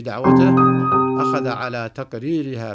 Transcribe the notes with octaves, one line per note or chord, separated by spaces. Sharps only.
F1 F2 C3 C6
D#6
C3 D#6